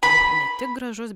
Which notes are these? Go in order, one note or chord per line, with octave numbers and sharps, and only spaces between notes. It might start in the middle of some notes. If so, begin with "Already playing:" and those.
B5